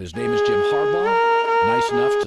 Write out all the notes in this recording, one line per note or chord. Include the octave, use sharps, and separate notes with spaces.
G#4
A#4
A#4
G#4